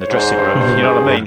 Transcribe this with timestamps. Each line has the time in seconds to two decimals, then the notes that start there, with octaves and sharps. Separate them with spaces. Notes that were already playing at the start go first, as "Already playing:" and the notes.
Already playing: C5 C#5
0.09 G#2
0.16 C5
0.38 G2 C5
0.61 C5
0.83 G#4